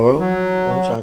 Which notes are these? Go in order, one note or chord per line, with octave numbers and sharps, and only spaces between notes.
F#3